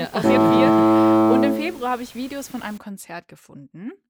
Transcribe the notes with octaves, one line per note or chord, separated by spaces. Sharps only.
A2